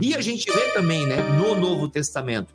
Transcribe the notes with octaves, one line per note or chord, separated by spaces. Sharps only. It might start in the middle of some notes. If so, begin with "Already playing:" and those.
D5 D#5 D7
G3 D#4